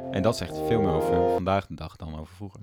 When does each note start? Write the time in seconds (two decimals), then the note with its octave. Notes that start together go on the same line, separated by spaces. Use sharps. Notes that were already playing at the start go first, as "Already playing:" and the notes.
Already playing: F2 C3 F3
0.39 D#2 D#3
0.84 G#4
0.95 F2 F3 F4 A#4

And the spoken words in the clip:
En dat zegt veel meer over vandaag de dag dan over vroeger.